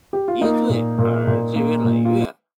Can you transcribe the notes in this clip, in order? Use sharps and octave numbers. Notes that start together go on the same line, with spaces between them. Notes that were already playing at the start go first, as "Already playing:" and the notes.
G4
F4
A#3 D#4
A#2
A#2
A#2
A#3
A#2
F4